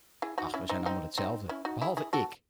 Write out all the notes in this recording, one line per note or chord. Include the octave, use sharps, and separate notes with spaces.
E4 G#4
D#4 F#4
C#4 E4
C4 D#4
C4 D#4
C4 D#4
C#4 E4
D#4 F#4
E4 G#4
E4 G#4
F#4 A4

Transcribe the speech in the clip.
Ach, we zijn allemaal hetzelfde. Behalve ik.